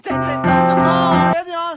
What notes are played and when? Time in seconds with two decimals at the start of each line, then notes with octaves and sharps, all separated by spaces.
0.10 C3
0.44 F3 C4
0.77 C3
1.11 F3 C4